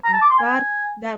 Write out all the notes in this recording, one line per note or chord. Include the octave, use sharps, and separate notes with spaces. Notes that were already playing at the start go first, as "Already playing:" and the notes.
A#5
A5
D6
C6
G#5